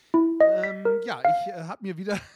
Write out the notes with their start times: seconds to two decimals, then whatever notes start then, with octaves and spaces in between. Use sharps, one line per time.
0.14 E4
0.40 D#5
0.64 B6
0.85 A#4
1.25 F5